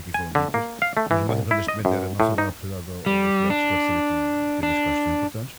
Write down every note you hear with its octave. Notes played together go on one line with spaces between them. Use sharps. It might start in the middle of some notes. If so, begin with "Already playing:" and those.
G#5
D3
A#3
F5
A3
E3
C2
E4
D#5
F#2
A2
D#4
G3
D4
D4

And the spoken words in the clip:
aqui foram ditas, mas o mais importante neste momento era não só dar a oportunidade ao, ao Tiago de esclarecer aqui temas que acho que são importantes,